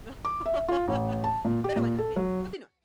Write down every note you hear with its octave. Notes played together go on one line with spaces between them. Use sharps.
D6
E5
F4
A1
A5
A#2
G4
A#2
A4
F#3